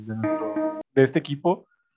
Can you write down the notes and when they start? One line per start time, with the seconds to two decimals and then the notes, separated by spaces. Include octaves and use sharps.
0.24 D#4
0.56 D#4